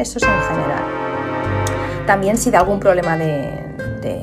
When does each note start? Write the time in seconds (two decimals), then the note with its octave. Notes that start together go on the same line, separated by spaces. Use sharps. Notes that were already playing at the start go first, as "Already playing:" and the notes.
0.22 C#3 C#4 D#4 A4 C5
0.54 C3 F3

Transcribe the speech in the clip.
Eso es en general. También si da algún problema de,